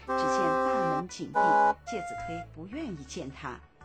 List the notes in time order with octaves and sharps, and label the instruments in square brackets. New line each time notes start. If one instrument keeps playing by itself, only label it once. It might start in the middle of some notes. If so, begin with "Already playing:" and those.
[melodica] C4 G4 C5
G#3 C#4 B4
F5